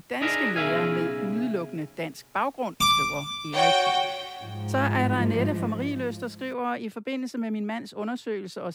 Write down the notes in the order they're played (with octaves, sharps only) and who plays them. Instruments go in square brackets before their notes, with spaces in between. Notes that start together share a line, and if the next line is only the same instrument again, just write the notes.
[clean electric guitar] D4 D#4 G#4 A#4 B4 E5
B1 C#3 G#4 E5 F5 G#5
[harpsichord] D6
[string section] F#4 G5 [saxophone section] C#5
[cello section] G#2 F3